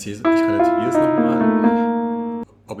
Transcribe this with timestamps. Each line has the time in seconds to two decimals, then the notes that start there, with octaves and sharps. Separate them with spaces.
0.25 E4
0.59 F4
0.95 D#4
1.18 A#3
1.41 A3
1.64 A#3